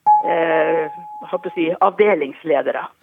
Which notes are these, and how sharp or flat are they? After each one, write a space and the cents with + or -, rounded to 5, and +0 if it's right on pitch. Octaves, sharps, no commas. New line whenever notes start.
G#5 +25